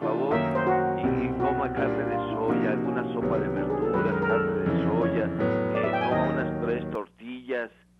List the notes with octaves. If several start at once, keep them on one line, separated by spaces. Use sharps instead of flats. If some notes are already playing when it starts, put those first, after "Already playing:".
Already playing: C3 E3 A3 D4 F4
F#2 D#3 F#3 A#3 D#4 E5
C5
F#4
C2 B2 G3 C4
F#4
A#2 G3 A#3 D4 F4
F4
E4
C3 F3 A#3 D4 D#4 F#4
C#4
C2 C3 D#3 F#3 B3
D4
G#4
A4
F#2 D#3 G#3 B4
A#4
A#4
A4
F2 C#3 E3
C#5
A2 F#3 B3
D5
E5
G5
G#5
D#2 D#3 F#3 D#5